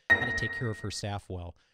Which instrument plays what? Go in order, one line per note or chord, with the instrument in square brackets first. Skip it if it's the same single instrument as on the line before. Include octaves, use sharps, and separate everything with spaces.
[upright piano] A#6